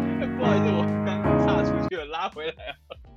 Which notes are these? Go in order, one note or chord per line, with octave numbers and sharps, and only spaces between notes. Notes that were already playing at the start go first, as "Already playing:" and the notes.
Already playing: F#2 D#3 A#3 C#4 F#4
G#2 D#3 G#3 D#4
E2 C#3 E3 G#3 D#4